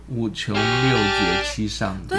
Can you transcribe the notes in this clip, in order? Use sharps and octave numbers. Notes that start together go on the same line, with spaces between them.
C4 F#4 G4 G#5 F6
D5 A5